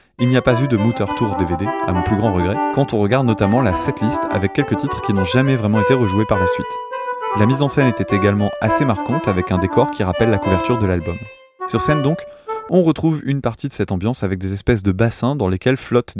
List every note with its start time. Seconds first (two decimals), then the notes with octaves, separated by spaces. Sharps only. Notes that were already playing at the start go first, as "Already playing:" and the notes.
0.19 C5
0.34 F#4
0.49 E4 D5
0.78 D4 C5
0.93 C4
1.07 D4 B4
1.22 D4
1.30 C4
1.36 D4
1.50 C4
1.65 E4 G4
1.79 E4
1.94 D4 F#4
2.09 E4
2.24 D4 A4
2.38 D4
2.53 D4 G4
3.11 C4
3.27 D4
3.42 C4 D4
3.56 E4
3.70 B3 E4
3.84 D4
4.00 D4 G4
4.13 E4
4.26 D4 G4
4.57 C4 A4
4.72 D4
4.87 F#4 B4
5.02 G4
5.17 B4 C5
5.31 C5
5.46 D5
5.75 B4 C5
6.04 B4
6.33 A4 B4
6.63 B4
6.92 B4 C5
7.07 B4
7.22 A4 B4
7.31 G4
7.41 F#4
7.50 E4
7.65 F#4
7.79 E4 D5
8.09 F#4 C5
8.39 D5
8.67 E4 C5
8.96 D4 C5
9.11 E4
9.26 F#4
9.40 F#4
9.55 E4
9.69 D4
10.13 D5
10.18 C4
10.31 D4
10.44 E4 C5
11.01 C5
11.61 F#4
11.75 F#4
11.89 D5
12.48 A4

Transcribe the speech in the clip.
il n'y a pas eu de Mutter Tour DVD, à mon plus grand regret, quand on regarde notamment la setlist avec quelques titres qui n'ont jamais vraiment été rejoués par la suite. La mise en scène était également assez marquante avec un décor qui rappelle la couverture de l'album. Sur scène donc, on retrouve une partie de cette ambiance avec des espèces de bassins dans lesquels flottent